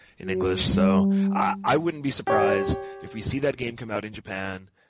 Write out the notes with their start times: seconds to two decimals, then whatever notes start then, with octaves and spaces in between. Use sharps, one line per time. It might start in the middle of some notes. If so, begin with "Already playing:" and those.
0.21 F#3
0.66 G3
2.27 G4 C#5